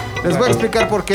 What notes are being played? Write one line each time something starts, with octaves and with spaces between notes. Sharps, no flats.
B4 D6
F#4
A#1 D#2 A#2 G3 G#4 C#6
C#4
E4 F#4 A#4 E5 F5 G#5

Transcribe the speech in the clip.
Les voy a explicar por qué.